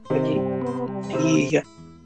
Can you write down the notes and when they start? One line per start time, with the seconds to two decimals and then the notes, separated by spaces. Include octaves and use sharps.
0.10 C3 D#3 C4
0.36 G3
0.62 B3
0.88 G3
1.13 C3 C4 E4